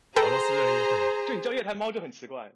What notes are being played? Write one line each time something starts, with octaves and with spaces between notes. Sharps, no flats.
G#4 A4 B4 C5 G5 A#5